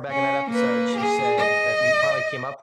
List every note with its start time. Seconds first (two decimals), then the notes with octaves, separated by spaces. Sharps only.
0.10 C#4
0.50 A#3 B4
0.96 G#4
1.38 D#5